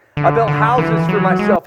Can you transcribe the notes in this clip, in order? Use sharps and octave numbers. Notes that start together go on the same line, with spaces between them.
D3
D3
E3
F#3
G#3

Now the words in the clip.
I built houses for myself.